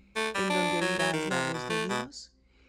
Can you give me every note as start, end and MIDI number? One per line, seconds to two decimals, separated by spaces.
0.16 0.29 57
0.35 0.49 55
0.50 0.80 62
0.81 0.97 54
0.99 1.13 54
1.13 1.30 51
1.31 1.52 48
1.54 1.66 47
1.70 1.84 57
1.90 2.01 47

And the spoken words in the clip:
en donde oirás la voz de Dios